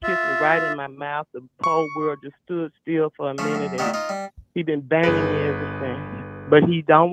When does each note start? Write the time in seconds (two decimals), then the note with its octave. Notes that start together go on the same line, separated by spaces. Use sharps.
0.03 F4 E5
1.64 C#6
3.38 F3 A3 C#4
3.55 F#2
3.78 A#2 D3 D#3 A3 B3 G4
3.94 D#4 F4
4.09 G3
5.03 G1 G#4 B4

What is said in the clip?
kissed me right in my mouth. The whole world just stood still for a minute, and he been banging me ever since. But he don't